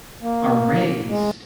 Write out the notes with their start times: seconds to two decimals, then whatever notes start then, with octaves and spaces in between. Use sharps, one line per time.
0.22 A#3
1.09 G#3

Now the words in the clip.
are raised